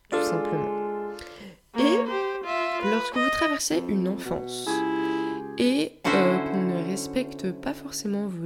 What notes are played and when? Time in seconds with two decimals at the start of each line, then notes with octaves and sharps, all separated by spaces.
0.12 G#3 D4 F4 A4
1.74 A#3 C#5
2.07 G4 C5
2.44 F4 E5
2.82 B4
3.15 D#5
3.71 F2
4.25 B2
4.67 C#2 E4 G4 G#4
6.04 D3 C#4 E4 F#4 C5 E5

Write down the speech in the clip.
tout simplement. Et lorsque vous traversez une enfance et euh, qu'on ne respecte pas forcément vos